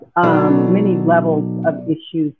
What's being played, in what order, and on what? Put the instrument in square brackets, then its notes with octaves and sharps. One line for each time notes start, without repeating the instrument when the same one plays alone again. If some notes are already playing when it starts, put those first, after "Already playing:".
[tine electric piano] B2 F#3 B3 D#4 A4 D5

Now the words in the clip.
um, many levels of issues